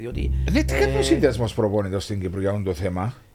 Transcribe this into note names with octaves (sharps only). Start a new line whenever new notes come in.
C2 F#2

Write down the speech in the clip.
Διότι, Δεν τι ε, κάνει ο σύνδεσμο προπονητό στην Κύπρο για αυτό το θέμα;